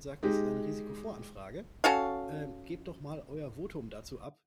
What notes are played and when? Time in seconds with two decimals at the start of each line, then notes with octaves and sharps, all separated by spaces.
0.23 G#3 D#4 G4
1.84 C#4 F#4 A4 F5